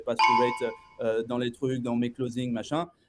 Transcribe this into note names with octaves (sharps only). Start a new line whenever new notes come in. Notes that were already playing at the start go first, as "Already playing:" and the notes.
A5 B5 C6 C#7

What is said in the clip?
pass-through rates, euh, dans les trucs, dans mes closing, machin.